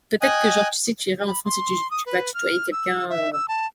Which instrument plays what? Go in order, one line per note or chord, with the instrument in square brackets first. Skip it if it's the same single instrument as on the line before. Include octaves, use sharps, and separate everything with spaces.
[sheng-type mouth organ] D#5 G5 G#5 D#6 F#6
[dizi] B5
C6
D#6
B4
F6
E6
E5
E6
A5